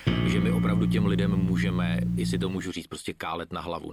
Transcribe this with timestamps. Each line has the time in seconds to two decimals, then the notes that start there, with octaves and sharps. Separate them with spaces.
0.07 A#1 G#2